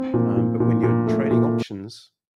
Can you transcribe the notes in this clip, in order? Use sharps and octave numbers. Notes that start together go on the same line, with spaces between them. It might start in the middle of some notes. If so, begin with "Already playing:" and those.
Already playing: C4
A#2
A#2
A#2
A#2
A3
A#2